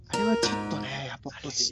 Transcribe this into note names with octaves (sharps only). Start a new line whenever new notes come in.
A#4
G#2